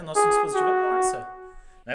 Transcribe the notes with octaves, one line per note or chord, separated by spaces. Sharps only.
G#4
F#4